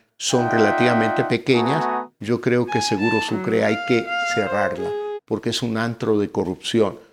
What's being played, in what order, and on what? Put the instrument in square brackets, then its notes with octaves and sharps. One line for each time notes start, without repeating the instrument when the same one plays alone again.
[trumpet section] D#4 F4 D5 E5 F#5 G5
A3 B3 F#4 G#5 A#5 D#6
[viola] G#5
A5
F#3
F5
F5
C5
G#4